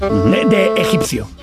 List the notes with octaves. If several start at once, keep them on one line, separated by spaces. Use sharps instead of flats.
G3
A3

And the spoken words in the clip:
de, de egipcio.